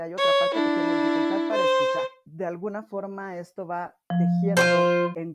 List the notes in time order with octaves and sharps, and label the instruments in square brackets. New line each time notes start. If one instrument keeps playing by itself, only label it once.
[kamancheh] C#5
D4 E4
C5
[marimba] F3
[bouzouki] F4 F#4 C5